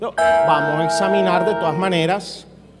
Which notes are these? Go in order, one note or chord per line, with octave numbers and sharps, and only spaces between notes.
A2 A#4 E5 G#5 G6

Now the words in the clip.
vamos a examinar de todas maneras,